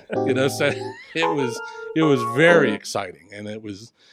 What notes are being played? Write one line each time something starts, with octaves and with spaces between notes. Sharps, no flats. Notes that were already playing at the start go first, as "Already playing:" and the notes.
A2 C4 D#4 F#4 G4
G#4 B4 A5 A#5 C6
A4 A#4 F6
G#4 C#5 F5 C#6
G#3 C#4 D#4 A4 B4 F5